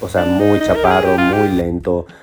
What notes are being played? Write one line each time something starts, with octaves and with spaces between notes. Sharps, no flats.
D4
D#4
D#4
A#4
G4
G#4
G4
F4
G4